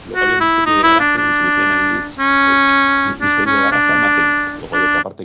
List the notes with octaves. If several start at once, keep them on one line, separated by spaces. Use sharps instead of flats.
F#4
E4
D#4
E4
D4
D4
C#4
D4
C#4
D4
D4